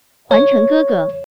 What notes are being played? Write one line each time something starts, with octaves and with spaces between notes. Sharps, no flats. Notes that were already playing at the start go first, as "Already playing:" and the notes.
C#5